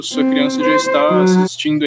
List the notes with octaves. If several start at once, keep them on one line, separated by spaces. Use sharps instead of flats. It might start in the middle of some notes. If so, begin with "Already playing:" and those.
C4
C5
F#3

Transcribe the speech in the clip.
a sua criança já está assistindo